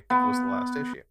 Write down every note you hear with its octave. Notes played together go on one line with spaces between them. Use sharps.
B3